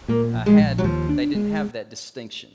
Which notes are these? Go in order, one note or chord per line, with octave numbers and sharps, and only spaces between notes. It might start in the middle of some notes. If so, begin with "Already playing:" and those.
A#2 A#3
A#1
G#3
A#1
F#3
D#2 F3
D4
G#3